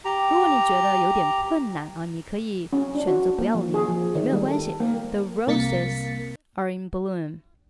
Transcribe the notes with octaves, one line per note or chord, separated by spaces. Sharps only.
G4 A#5
C#4
D4
F#4
A#3
F3
G#4
F3
D#3
G3
A4
A#3
C2 A#3 A6 B6 C#7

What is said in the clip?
如果你觉得有点困难啊，你可以选择不要连，也没有关系。The roses are in bloom.